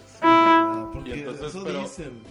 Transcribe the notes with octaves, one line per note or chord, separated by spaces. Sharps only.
E4